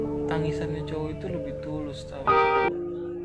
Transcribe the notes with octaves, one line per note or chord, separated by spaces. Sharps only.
G4 A#4 D#6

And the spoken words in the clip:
tangisannya cowok itu lebih tulus tau kalau